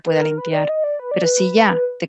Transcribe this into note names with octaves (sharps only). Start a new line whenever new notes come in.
B4
A#4
B4
D5
D#5
D5
B4
D5
B4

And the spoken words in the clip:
pueda limpiar. Pero si ya te